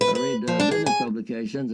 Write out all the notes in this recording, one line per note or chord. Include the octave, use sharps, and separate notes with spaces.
B4
B4
F3
D4
G#4
G#5